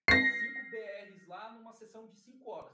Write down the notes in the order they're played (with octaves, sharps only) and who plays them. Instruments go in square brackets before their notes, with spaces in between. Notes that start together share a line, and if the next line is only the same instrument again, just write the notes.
[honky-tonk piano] A#6 C7